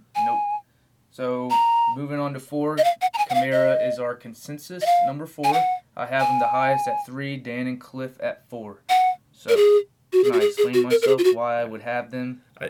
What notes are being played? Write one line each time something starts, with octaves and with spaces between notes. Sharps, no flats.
G#5
A#5
D#5
F5
F#5
A#5
G#5
F#5
F5
D#5
D#5
F5
G#5
F#5
G#5
F#5
A#4
G#4
F#4
G#4
F#4
G#4
G#4
F#4
A#4
A#4
G#4
F4
F#4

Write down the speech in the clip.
Nope. So moving on to four, Kamara is our consensus number four. I have him the highest at three. Dan and Cliff at four. So can I explain myself why I would have them?